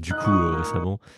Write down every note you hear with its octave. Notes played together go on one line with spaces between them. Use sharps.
D#4 F#6
D#6
C#6
A#2 D#6
A#3